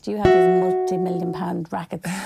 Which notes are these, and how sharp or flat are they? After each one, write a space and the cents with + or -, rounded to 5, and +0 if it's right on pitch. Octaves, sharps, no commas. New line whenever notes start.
F#4 +0 E5 +0